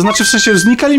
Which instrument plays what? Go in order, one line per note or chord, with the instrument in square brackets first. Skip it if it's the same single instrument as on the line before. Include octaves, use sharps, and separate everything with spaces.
[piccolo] A#5
C#6
B6
G6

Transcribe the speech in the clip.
znaczy w sensie znikali